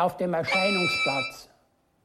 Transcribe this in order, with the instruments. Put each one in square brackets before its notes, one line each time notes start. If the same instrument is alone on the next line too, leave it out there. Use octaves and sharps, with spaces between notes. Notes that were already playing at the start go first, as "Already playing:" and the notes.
[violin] E6 D7